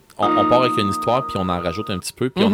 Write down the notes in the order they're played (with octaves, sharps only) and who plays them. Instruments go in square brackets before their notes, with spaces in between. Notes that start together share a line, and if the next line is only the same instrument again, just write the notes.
[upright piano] F3 A#3 D#4 [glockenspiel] D#6